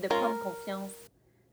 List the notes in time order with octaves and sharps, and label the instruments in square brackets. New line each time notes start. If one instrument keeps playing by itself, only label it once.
[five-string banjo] G#3 C#4 F4 A#4